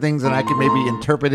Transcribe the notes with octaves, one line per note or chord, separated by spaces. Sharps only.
A2 A#5
C6
A3
C6
A#5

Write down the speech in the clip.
things, and I could maybe interpret